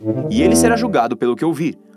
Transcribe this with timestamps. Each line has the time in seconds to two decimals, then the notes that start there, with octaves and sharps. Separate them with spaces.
0.03 A2
0.12 C3
0.21 D#3
0.30 E2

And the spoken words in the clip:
E ele será julgado pelo que ouvir.